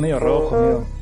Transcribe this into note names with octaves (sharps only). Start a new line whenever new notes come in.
D#3
A#3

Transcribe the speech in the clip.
medio rojos, medio